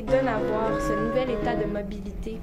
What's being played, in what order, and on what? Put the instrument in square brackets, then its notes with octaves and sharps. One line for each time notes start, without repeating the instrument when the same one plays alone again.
[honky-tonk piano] C#3 [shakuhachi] C5
[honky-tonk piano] C4
[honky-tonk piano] F3 [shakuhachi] B4
[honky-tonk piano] G#3
[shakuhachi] C5
[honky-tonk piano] D#3 [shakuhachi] C#5
[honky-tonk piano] D#3
D#3
D#3
[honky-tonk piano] G#3 [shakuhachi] D#5
[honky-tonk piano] E3
E3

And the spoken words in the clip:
donne à voir ce nouvel état de mobilité